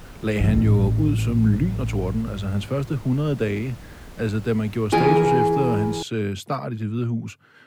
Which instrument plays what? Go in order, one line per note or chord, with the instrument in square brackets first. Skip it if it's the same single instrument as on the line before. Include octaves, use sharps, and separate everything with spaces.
[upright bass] A1 B3
[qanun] E3 G#4 A#4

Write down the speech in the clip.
lagde han jo ud som lyn og torden. Altså hans første 100 dage, altså da man gjorde status efter hans øh, start i det hvide hus,